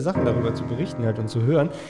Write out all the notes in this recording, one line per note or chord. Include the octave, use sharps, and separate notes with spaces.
F2 C3 D#3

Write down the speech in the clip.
Sachen darüber zu berichten halt und zu hören.